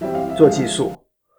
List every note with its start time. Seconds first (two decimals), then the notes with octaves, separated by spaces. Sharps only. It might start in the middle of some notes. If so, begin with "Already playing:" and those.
0.01 E3 G3 C4 E5
0.15 F5
0.30 E5
0.43 D3 F3 G#3 F5